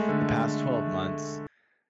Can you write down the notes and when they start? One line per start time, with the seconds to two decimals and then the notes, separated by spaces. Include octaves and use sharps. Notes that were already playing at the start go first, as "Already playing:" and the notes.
Already playing: G#3 A3
0.09 D3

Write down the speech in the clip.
the past 12 months,